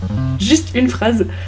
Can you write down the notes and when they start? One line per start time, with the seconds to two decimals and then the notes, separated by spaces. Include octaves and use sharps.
0.02 F#2
0.10 G#2
0.17 C3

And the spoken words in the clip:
juste une phrase,